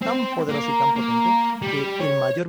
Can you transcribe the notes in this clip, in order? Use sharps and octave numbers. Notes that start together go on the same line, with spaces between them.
C4
A#3
A#3
G3
C#5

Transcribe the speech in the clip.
tan poderoso y tan potente que el mayor